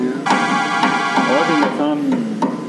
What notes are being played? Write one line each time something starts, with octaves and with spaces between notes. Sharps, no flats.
F5 G5 G#5 B5 C#6 D6